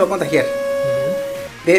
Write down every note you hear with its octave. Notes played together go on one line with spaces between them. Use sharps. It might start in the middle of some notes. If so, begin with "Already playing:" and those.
C#5